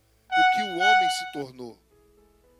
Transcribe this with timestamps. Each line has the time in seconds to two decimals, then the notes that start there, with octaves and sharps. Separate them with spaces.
0.31 F#5
0.80 F#5